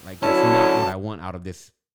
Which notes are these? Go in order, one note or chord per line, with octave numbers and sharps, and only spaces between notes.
D3 F#3 C#4 E4 A5